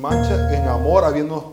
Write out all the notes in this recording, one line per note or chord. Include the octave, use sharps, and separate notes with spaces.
D#2 A#2 A#4 F5 G#6